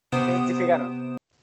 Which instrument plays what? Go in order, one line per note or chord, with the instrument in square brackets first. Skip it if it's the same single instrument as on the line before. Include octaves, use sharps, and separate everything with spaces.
[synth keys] C3 B3 C5 D#6 D7 E7